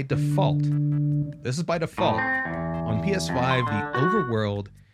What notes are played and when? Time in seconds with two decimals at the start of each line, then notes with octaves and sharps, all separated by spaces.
0.11 D3
1.98 A2
2.18 C4
2.45 E2
3.29 F2
3.51 C6
3.67 D3
3.94 F#4